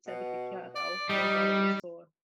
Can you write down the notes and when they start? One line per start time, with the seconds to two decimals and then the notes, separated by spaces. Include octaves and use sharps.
0.06 B2
0.75 D5
1.09 G3 D#4